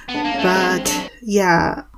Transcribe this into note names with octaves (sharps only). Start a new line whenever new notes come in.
B3
D4
A#3
A3 C#4
G#3 C4
C4
F#3 D4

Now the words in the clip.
But yeah